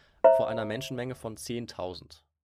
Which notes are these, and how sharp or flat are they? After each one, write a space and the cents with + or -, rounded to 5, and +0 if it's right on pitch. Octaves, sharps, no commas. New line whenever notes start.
C5 +30 E5 -10 A#5 +0